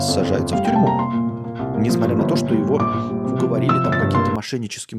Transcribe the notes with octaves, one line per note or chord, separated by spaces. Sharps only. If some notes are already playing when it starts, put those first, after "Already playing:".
Already playing: G1 F5
F2
F2
F2
G3 F5
G5
C3
A5
A#3 A#5
A#3 C6
A#2
A#2
A#3
C2
A#3
F3
G2
G1
A#2
G3
A#2
A#1 D6
A#1
G3
C3
F3
C3
F3 E6
G1
A6
G2
A#3 C6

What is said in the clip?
сажается в тюрьму. Несмотря на то, что его уговорили там каким-то мошенническим